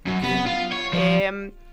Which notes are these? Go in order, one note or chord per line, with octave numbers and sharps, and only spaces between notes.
F#2
B3
F4
C#5
F3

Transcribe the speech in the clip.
Ok. Eh,